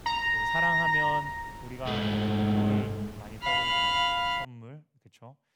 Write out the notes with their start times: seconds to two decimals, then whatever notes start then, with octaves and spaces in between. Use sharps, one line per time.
0.06 A#5
1.87 G#2 A3
3.43 F5 B5